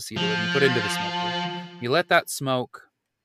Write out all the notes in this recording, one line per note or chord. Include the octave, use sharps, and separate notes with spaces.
F3